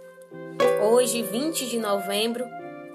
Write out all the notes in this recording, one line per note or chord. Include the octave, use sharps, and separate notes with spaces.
G4 B4 C#5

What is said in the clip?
Hoje, 20 de novembro,